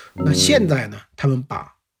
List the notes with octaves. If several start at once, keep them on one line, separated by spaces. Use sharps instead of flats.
F#2 D#3 C4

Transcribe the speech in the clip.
那现在呢，他们把